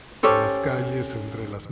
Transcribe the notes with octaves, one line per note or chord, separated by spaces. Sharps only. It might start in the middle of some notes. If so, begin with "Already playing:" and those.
C#4 G4 A4 C5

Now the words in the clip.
en las calles entre las